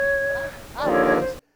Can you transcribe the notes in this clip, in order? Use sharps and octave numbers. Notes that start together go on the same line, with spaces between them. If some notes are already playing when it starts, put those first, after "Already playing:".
Already playing: C#5
D#2 D3 F3 D5
C#5
C#5
B4
C5